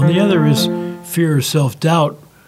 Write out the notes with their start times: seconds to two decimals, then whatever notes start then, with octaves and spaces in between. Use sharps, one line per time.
0.01 F3
0.29 A3
0.57 F3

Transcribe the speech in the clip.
And the other is fear of self doubt,